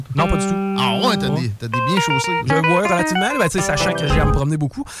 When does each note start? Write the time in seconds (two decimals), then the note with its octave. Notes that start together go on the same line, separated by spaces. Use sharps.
0.19 G3
1.74 C5
1.97 A#4
2.10 A#4
2.24 A#4
2.50 C#4
2.64 B4
2.85 F4
2.99 D#4
3.15 F#5
3.30 C5
3.58 G3 D5
3.79 C3 E3 B4
3.95 G6
4.10 D1 G#1 C4 G#4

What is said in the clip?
toi. Non, pas du tout. Ah ouais, t'as Ouais. des, des bien chaussés. Je, ouais, relativement, ben, tu sais, sachant que j'ai à me promener beaucoup.